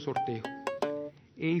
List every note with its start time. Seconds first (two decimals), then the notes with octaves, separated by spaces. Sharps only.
0.16 G5
0.45 C#4
0.67 C#5
0.82 D3